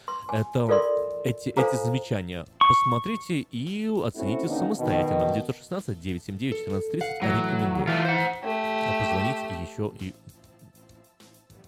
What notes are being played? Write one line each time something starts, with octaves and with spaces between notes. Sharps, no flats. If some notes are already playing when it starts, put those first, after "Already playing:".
C6
G#5
F4 A4 A#4 D5 E5 C6
F4 A4 C5 F5 G#5 A#5
C#6
A3 C4 C#4 E4 F#4
B2 D3 D#3 A#3 C#4 D#4
B2 D#3
A4
F5 F#5
A2 E3 F#3
E3 A3 F4
C5 F#5
A3 G4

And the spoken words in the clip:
это эти, эти замечания посмотрите и оцените самостоятельно. 916-979-1430 рекомендую. А позвонить еще и...